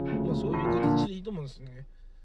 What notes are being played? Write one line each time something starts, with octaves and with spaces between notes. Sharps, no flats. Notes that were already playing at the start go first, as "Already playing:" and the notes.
Already playing: C#3 F3
D2
D2
E3
A2
A#2 F3
A#2 D3